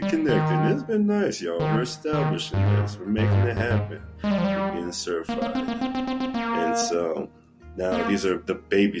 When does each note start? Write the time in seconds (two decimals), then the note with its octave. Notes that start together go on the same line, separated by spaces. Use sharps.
0.02 G3
0.29 D#3
1.60 D#3
2.13 D#3
2.54 G2
2.66 G#2
3.18 G#2
3.31 G2
3.57 G2
3.70 G#2
4.24 G#3
4.31 G3
4.38 F3
4.45 G3
5.29 A#3
5.42 A#3
5.55 C4
5.68 A#3
5.81 C4
5.95 C4
6.07 C4
6.20 C4
6.34 A#3
7.92 A#3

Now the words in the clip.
get connected. It's been nice, y'all. We're establishing this. We're making it happen. We're getting certified. And so now these are the baby